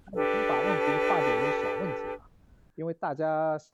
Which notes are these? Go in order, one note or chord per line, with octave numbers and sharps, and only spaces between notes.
D4 G4 A4 B4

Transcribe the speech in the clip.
那我们把问题化解为小问题吧，因为大家